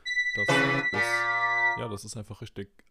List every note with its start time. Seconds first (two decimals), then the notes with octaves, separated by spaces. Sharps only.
0.05 B6
0.48 C3 E3 B4
0.94 A#2